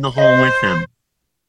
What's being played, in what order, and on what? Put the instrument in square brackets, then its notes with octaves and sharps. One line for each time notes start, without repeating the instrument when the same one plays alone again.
[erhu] C5 [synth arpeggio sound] D#5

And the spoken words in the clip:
the hole with them.